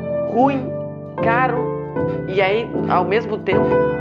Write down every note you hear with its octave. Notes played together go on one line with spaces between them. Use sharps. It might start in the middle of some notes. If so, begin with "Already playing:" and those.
Already playing: F2 C3 E3 A3 D5
G2 D3 A3
D2 D3 F3 C5
A4
D2 C3 E3 B4
G2 E3 A3
D2 C3 F3 A3 B4
B4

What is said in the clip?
ruim, caro e aí, ao mesmo tempo,